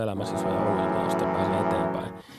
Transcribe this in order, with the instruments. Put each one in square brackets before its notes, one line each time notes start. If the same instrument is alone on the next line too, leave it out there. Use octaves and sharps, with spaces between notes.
[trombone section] F#2 A2 E3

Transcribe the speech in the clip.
elämässä isoja ongelmia, ja sitten pääsee eteenpäin.